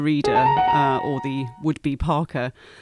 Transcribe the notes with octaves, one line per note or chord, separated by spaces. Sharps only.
G#4
A5
A#5
F#5
A#5